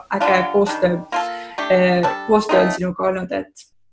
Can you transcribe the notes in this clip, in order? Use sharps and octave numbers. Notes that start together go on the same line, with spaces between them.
D3 G3 D4 F4
D#3 G3 D4
A#3 F4 A4
A3 D4 G4
G3 D4 A4
F3 A3 C4 D#4